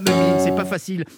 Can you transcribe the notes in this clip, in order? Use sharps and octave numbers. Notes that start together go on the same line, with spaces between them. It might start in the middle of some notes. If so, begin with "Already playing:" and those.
F#2